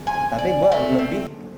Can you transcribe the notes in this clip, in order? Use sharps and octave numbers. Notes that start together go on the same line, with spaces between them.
G#5
D5
A3
C4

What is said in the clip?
Tapi gue lebih